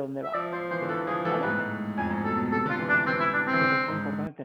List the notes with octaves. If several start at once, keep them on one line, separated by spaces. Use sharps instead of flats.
E5
F3 D5
F3 C5
E3 C5
D3
E3 A4
F3 G#4
E3 A4
G#2 B4
A2
G#2
F2 G#5
G#2
B2 A4
B2
C3 A4
D3 F4
E3
D4
E3
E3 C4
E4
D4
C4
E3
D3
G#2